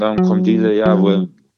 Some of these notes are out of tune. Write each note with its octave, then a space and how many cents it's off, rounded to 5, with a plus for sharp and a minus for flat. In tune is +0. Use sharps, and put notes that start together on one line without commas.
F#3 -15
F#3 -15